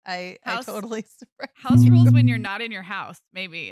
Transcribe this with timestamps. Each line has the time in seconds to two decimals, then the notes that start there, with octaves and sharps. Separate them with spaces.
1.70 A#2 B3